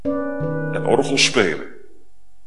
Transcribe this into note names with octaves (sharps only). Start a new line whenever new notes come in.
C#4 B4 D5
D#3 B4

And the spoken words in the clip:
en orgel spelen.